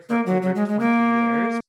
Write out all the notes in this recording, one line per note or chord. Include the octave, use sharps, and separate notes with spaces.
A#3
F#3
F#3
G#3
G#3
A#3